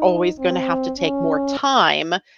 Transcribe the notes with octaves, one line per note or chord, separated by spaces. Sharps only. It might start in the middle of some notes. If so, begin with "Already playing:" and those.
Already playing: D#4
C4
C#4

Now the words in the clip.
always going to have to take more time